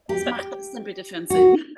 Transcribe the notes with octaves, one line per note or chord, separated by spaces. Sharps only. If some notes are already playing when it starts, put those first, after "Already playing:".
G4
F#4